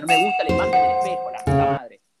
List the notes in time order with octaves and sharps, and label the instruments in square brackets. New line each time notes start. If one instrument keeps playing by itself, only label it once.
[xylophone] F#5 E7 F7
[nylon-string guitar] C5
[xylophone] F#5
[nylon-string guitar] C#3